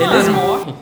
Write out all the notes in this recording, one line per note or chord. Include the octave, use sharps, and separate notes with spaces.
E1 G4
G4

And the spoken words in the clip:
Mano, Eles morrem.